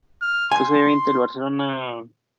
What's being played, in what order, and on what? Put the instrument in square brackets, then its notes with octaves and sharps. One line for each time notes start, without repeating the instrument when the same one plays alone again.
[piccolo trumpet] F6
[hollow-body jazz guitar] G#5 [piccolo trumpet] C6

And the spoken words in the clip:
pues obviamente el Barcelona